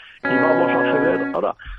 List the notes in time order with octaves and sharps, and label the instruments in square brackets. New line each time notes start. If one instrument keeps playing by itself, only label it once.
[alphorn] B2 [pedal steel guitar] C#4